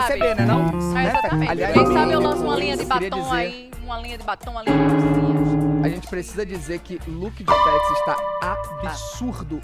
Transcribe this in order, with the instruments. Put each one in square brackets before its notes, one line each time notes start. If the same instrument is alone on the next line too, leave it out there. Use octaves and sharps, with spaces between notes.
[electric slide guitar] E5
A#2
E3
F3
A5
D#3
[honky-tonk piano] B1 F3 G4 C5 D#6
[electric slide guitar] D3 D#3 C#4 G#4
[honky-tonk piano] D5 B5 C6 D6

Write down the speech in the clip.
receber, né, não? Isso. Né, É, exatamente. aliás, quem sabe eu lanço uma linha de batom dizer- aí, uma linha de batom, uma linha de calcinhas. A gente precisa dizer que look de Félix está absurdo.